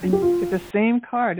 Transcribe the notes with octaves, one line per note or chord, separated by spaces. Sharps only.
F#3
G4
F4